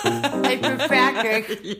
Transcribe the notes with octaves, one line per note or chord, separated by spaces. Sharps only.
A#2
G3 C4 D#4
A#2
G3 C4 D#4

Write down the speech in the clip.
ich bin fertig.